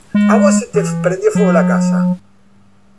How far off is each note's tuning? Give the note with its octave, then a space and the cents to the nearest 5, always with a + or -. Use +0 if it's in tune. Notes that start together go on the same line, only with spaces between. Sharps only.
G#3 -10
E3 +25
F#3 -45